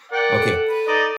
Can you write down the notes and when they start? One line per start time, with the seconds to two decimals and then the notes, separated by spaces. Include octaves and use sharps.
0.12 A#4 D5 F#5 G5
0.39 A4
0.68 B4
0.88 D#4 D5 D#5